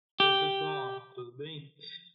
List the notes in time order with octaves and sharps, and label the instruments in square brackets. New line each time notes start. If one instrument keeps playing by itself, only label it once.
[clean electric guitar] G4